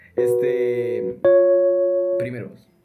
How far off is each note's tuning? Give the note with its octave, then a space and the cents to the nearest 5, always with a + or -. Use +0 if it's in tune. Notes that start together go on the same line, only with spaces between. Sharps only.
F#4 +0 B4 -30
F4 +15 C#5 +0